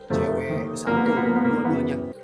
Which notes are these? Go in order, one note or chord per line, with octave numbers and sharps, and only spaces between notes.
F2 C3 D#3 A3
D#2 D#3
G2 D3 F3 A#3
B3
A#3
B3
G#2 F3 A#3
B3
A#3
F#2 C#3 E3 B3